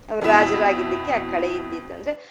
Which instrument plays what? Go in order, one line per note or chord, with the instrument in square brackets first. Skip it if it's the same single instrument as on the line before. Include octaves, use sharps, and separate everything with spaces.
[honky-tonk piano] F2 B2 E4 E7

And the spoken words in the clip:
ಅವ್ರು ರಾಜರಾಗಿದ್ದಕ್ಕೆ ಆ ಕಳೆ ಇದ್ದಿದ್ದು. ಅಂದ್ರೆ